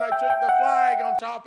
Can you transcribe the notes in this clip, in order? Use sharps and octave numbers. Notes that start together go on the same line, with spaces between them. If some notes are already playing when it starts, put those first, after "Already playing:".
Already playing: E5
G5
G5
F#5